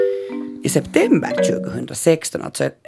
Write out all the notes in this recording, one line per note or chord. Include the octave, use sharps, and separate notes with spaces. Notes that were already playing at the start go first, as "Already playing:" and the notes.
Already playing: G4 B4
B3 D4
F#3
B3 D4
D5
F#3 A#4 C#5